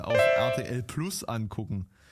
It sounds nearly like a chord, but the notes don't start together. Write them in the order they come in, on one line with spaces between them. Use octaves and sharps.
D5 C5 E5